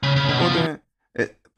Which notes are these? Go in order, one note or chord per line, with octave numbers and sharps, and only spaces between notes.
C#3
C#3
B2
F3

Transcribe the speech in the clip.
Οπότε ε,